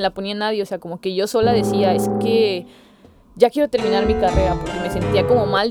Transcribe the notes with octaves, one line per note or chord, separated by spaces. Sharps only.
A2 G#3 B3 C#4 G4
A3 A#3 C4 F#4 B4
D3 E3 A4 A#4 D5 E5 D#6
G#2 F3 G3 D#4 D5 F5
C#3 E3 A#3 G#4 B4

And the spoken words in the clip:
la ponía nadie, o sea, como que yo sola decía, es que ya quiero terminar mi carrera porque me sentía como mal